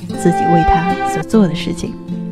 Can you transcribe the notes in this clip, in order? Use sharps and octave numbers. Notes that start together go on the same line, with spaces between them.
G4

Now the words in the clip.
自己为他所做的事情。